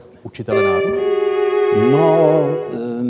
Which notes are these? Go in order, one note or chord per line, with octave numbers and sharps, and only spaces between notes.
G4 D5 D#5
F#4 G#4
B4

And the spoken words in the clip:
učitele národu? No,